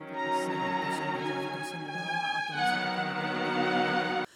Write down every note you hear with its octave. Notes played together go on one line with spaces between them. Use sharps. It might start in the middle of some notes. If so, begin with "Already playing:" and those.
Already playing: D#3 F#3 C#4
A#5
A#5
G#5
G#5
D#3 F#3 B3 F#5
F#5